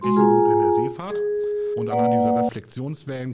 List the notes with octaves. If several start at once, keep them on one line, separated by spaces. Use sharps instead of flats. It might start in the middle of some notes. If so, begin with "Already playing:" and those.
G#3 F#4 C6
F4 G#4 G#5 A#5
G#4
A#3 B4 D5 F#5